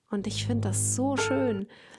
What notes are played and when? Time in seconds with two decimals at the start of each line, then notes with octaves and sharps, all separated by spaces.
0.16 G#1
1.18 A4 F6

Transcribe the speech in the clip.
Und ich finde das so schön,